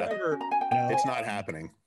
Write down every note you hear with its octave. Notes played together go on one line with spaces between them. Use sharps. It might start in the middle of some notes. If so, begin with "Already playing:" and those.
D#5
C#4 F#4
A#5
G#5
G5
G5
G#5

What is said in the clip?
whatever. You know, it's not um, happening.